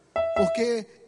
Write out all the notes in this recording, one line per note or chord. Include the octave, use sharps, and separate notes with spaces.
E5
E5